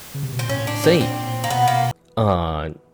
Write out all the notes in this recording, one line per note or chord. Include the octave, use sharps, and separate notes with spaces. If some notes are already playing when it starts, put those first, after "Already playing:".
C#3
C3
B2
A#2 C4
A2 C#4
D4
C4
A#2 C4
A#3
B2 B3
A#3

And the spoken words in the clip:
所以，呃，